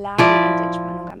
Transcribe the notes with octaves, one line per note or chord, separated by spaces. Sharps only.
F3 E4 D5